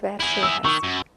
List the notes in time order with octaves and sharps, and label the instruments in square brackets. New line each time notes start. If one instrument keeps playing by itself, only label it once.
[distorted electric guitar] E4 G#4
[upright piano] E6
[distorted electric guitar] D#3 [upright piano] C#6
[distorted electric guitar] F#2